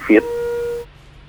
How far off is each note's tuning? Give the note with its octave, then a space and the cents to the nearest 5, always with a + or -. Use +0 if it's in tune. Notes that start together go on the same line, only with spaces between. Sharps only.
A#4 +30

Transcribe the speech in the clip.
fit,